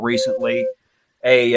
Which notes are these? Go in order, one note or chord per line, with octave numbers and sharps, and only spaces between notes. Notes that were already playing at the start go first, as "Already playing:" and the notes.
C5
C5